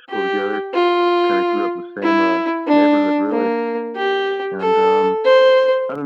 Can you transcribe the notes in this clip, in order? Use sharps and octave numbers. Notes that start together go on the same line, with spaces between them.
G4
F4
E4
D4
A#3
G4
A4
C5